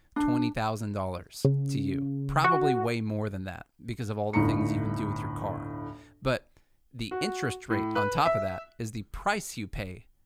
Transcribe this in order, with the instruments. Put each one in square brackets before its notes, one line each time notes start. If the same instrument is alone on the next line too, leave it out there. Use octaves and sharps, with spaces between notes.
[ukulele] D4
[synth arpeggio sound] C#3
F#4
[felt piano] G1 D2 A2 D#4 A#5 C#7
[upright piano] F#4
A2
B4
E5